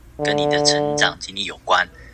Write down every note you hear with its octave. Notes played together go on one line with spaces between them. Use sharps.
D3